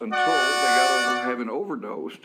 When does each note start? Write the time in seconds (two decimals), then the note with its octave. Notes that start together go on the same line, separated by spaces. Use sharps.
0.13 F#4 D5 F#5